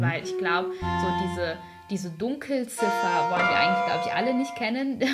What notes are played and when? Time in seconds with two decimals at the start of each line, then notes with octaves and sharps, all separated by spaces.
0.21 F#4
0.82 F2 F4 A5
2.79 F4 A#4
3.36 B4 F5 D6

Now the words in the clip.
Weil ich glaube, so diese, diese Dunkelziffer wollen wir eigentlich, glaube ich, alle nicht kennen.